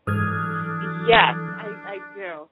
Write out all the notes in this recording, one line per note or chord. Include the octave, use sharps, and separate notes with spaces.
G#2 E3 F#3 D4 A4 D#6 F6 G#6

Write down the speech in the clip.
Yes, I I do.